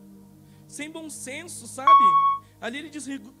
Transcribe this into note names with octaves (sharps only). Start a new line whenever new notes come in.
C#6